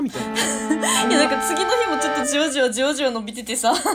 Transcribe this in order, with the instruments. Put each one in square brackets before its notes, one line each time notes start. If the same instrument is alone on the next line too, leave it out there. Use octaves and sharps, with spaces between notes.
[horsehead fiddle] A3 C#4
[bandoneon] A4 G5
[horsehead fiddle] D5 D#5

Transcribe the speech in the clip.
みたいな。いやなんか次の日もちょっとじわじわじわじわ伸びててさ。